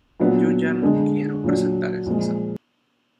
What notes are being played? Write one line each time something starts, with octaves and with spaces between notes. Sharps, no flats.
A#2 F#3 B3 D4
D3 G#3 D4
A#2 F#3 D4
A#2 F3 G#3